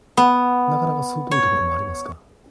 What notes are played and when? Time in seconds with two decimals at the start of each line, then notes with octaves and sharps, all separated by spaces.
0.17 B3
1.31 C#5